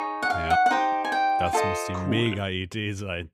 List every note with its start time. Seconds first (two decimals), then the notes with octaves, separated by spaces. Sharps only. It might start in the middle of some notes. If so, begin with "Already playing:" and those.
Already playing: D#4 G#4 C#5
0.22 F#5
0.30 F5
0.50 F#5
0.66 F#5
0.71 D#4 G4 C5 G5
1.05 G#5
1.12 G5
1.53 F4 A4 C5 D#5